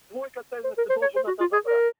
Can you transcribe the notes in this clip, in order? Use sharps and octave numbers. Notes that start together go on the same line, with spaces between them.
C5
A#4
C5
C#5
C5
F#4
F4
G#4
A#4